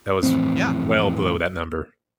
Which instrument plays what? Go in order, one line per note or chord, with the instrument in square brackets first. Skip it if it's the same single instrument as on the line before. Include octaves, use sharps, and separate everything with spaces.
[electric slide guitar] F2 A2 E3 [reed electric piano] C4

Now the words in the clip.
That was Yeah. well below that number.